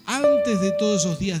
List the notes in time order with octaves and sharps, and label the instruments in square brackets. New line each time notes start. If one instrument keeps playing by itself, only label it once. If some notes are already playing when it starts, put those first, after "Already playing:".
[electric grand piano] D5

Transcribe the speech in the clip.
antes de todos esos días